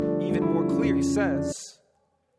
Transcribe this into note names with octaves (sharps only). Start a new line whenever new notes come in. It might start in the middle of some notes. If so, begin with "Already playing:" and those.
Already playing: G2 D3 F3 A3 D4
G2 D3 F3 A3
E4
C#4
F2 C#3 F3
C#3 D4